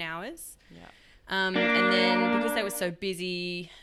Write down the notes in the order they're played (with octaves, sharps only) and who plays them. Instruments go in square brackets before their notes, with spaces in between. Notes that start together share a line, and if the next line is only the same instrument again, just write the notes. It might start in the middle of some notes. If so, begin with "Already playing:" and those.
[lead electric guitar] A#3 [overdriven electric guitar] D4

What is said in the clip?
hours. Yeah. Um, and then because they were so busy,